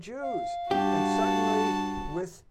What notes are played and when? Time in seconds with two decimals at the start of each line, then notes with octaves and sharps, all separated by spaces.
0.23 F5
0.71 G2 F#4 G4 A5